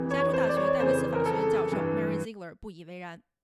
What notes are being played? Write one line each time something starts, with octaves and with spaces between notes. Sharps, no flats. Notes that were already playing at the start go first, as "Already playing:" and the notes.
Already playing: F2 C3 E3
C#5
C5
D5
C#5
F2 C#3 E3 C5
A#4
A4
G2 E3